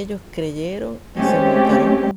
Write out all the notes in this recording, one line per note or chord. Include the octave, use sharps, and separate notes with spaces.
G#3 A3 C4 C#4 G4